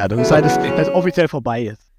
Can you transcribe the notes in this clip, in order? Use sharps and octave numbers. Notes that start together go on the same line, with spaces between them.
E2 C#3 F#3 A3
B3
C#4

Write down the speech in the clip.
Also seit okay. es offiziell vorbei ist.